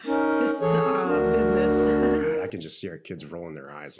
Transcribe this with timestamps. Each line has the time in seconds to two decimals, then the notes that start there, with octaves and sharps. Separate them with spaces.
0.07 C#4 D#4 A#4
0.61 E3 G#4 A4 C#5
0.85 C4
1.07 D2 D4 F#4 A#4